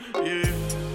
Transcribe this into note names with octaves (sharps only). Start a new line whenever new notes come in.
F4 G4 C#5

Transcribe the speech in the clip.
Yeah.